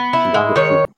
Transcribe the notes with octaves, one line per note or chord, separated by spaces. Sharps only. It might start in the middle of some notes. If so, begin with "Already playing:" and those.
Already playing: B3
E4
G#3
D#3 C#5